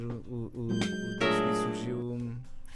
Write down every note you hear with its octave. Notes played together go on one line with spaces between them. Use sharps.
F#3 G#3 G6
A2 F#3 D4 F4 G#4 A#4 E5